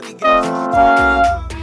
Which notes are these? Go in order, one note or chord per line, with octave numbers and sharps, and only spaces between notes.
A3 C4 F4 D#5
A#3 C#4 F#4 F5